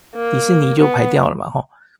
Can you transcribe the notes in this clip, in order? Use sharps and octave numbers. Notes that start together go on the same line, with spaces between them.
A#3
B3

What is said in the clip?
迪士尼就排掉了嘛，吼，